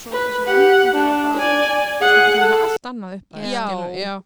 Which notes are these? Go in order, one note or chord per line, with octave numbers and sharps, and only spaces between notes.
B4
G4 F#5
D4
D5 G#5
G#4 F#5
A4